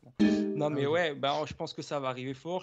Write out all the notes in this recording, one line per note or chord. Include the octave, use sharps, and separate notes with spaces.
G#3 A3 D#4 G4